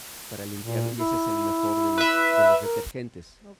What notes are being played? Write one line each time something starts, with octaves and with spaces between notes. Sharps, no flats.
A#2
E4
B4 E5
A#4